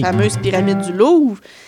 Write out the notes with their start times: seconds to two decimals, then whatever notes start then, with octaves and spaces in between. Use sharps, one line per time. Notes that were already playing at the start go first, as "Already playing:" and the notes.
0.05 G2
0.12 A2
0.23 G2
0.34 B2
0.54 E3 G3